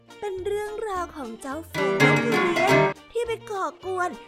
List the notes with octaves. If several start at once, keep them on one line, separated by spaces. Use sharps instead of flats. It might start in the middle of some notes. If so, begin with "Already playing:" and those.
E3 G3
D3 A#3 C#4 D4 G#4 A#4
A#3
F3 F#3 G#3
B2 E5 F5
D3 D#3 G3 A4 E5 A#5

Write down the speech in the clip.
เป็นเรื่องราวของเจ้าฝูงนกกระเรียนที่ไปก่อกวน